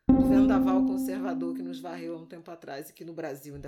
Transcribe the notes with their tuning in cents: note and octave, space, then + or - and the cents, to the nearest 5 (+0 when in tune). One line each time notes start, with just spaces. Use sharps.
C4 +10